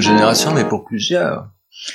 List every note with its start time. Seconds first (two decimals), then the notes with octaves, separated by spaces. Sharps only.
0.04 D#3 F#3 A3 C4 D#4 F4
0.37 F#3 A#3 D#4 G#4